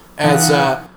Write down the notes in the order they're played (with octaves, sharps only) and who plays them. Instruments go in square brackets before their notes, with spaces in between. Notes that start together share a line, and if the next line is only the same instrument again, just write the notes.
[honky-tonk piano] B1 [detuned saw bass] E3 [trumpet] F#5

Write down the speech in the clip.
as uh,